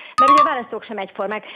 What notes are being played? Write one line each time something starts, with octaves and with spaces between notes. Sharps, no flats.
D#6
C#6
D6